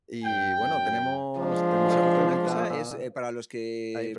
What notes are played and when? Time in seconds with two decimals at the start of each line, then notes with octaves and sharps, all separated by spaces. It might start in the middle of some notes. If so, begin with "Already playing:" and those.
0.24 F#2 G5
1.40 F3 G#3 D4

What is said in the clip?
Y bueno, tenemos, tenemos Bueno, otro una cosa es eh, para los que.